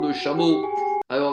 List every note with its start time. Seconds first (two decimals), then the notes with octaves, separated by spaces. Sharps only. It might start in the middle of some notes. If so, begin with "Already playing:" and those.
Already playing: F#4 F#5 G5
0.35 G4 G5
0.49 G4 G5
0.63 G#4 G#5
0.77 G4 G5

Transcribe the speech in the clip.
de chameau. Alors